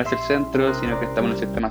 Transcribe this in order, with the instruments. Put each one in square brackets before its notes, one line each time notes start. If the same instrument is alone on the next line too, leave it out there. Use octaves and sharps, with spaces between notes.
[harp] E5 C6
C3
A#4 C6 D#6 F#6
D5 A#5 C6
G3 G4